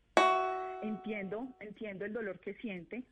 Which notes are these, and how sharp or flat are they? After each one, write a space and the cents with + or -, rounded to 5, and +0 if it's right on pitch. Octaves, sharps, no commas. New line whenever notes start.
F#4 +15 E5 +0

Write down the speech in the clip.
entiendo, entiendo el dolor que siente.